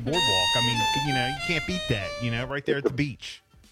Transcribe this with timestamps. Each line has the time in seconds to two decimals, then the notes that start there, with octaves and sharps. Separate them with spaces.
0.14 A#5
0.76 A5
1.08 G5
1.39 F5
1.71 D#5
2.02 D5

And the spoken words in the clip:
Mhm. Boardwalk? I mean, Mhm. you know, you can't beat that. You know, right there at the beach.